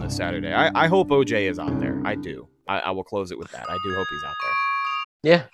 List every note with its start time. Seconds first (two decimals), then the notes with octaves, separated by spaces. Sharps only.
0.01 C2 G2 D4
1.68 C2 C#3
3.65 D#6
3.90 G#6
4.40 C#6 D7
4.85 D#6 F7